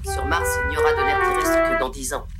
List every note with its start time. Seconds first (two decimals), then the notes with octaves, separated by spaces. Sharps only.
0.04 G4
0.39 B4
0.74 A#4
0.97 G4
1.20 F#4
1.43 E4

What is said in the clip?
Sur Mars, il n'y aura de l'air terrestre que dans 10 ans.